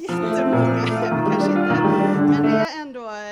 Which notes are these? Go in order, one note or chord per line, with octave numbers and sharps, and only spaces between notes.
F3
A3
C4
A#2
F3
A3
F4
D#3
G3
D4
F4
D#3
G3
D4
D3
D3
A3